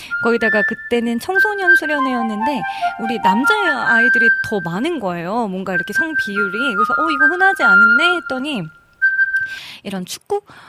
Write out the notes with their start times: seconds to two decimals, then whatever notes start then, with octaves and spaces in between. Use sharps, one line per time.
0.11 F6
0.42 A6
1.35 G6
1.67 G6
1.98 C6
2.19 G5
2.40 A5
2.61 G5
2.81 F5
3.03 G5
3.23 A#5
3.44 F6
3.65 A6
3.86 G6
5.74 G6
5.94 G6
6.15 G6
6.36 F6
6.57 F6
6.78 D#6
6.91 F6
6.98 D#6
7.20 G6
7.40 G6
7.61 F6
9.02 G6
9.18 G6
9.33 G6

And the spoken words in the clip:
거기다가 그때는 청소년 수련회였는데 우리 남자 아이들이 더 많은 거예요. 뭔가 이렇게 성 비율이. 그래서 어, 이거 흔하지 않은데 했더니 이런 축구